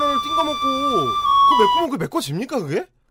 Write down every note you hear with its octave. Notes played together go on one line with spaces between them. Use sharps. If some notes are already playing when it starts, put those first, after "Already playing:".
Already playing: D6
C#6
B5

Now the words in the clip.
원을 띵가 먹고, 그거 메꾸면 그게 메꿔 집니까, 그게?